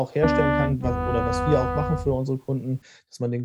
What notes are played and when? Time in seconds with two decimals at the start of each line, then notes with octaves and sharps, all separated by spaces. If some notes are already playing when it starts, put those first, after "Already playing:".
0.23 D2 B3 D4
0.84 G1 E2 B3